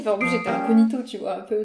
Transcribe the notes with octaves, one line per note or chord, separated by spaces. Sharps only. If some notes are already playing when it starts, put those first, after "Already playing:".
F3 D#6 C7 D7
G3 A#3 C#4 G5